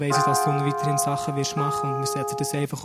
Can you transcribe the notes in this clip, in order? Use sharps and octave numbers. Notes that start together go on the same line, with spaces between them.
F4 G#4 F#5 G5
G#4